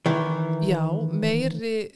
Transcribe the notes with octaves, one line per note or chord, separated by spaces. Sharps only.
D#3 E3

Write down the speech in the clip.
já, meiri